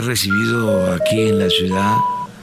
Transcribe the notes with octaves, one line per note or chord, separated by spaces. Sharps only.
F6
C#5
D#5
A4
B5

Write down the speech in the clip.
recibido aquí en la ciudad